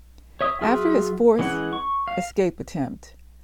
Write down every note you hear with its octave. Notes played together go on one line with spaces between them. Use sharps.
C#5 E5 D#6
F#3 F4 G#4 E5 F6
E3 G#3 C#4 F#5
C#6
F5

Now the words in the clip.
After his fourth escape attempt,